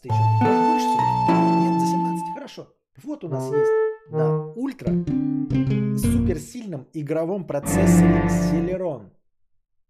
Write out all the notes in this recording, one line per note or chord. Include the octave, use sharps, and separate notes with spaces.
A2 A5
B3 A4
B1 A#5
F3 C#4 E4
C3
A4
D#3
F3
D3 C4
C3 A#3 C4
C3 G#3
G1 F2 A#2 A#3
G1 D3 E3 F3